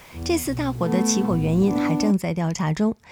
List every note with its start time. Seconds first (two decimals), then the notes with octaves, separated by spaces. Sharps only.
0.14 E2
0.48 B1
0.81 A3 B3
1.30 A1
1.63 B3 D4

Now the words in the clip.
这次大火的起火原因还正在调查中。